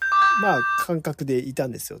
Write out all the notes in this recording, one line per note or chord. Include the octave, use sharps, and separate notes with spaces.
G6
D6
G6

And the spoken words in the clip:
まあ感覚でいたんですよ。